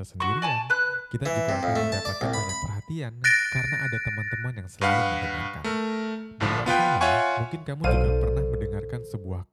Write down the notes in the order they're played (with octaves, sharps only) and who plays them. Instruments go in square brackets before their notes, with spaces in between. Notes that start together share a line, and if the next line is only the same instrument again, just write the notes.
[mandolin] F#4 C#6
D5 G#5 A5
B4 F#6
[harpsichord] E3
C3
F2
A3
A5
D5
C2
B5
B5
[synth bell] F#6 A6 A#6 D7
[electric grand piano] G2 B4 F5 F#5
A3 A#4
A#1 G2 D3 F3
B3 F4 B4 G5
F4 C#5 E5 F#5 G#5 C#6
[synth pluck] B1 F5 D#7 [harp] A4 C5 D5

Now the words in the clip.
sendirian, kita juga akan mendapatkan banyak perhatian karena ada teman-teman yang selalu mendengarkan. Di luar sana, mungkin kamu juga pernah mendengarkan sebuah